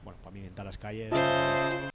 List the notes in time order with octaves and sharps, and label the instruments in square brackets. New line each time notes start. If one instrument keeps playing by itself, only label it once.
[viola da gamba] C#3 C5 [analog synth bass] F4 [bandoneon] D#5 E5 A5